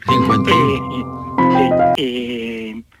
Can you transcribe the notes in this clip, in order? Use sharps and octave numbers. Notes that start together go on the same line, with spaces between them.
F2 C3 G3 B3 C6
D6
C6
C3 F3 C4 D#4 B5
G5
D#5
F5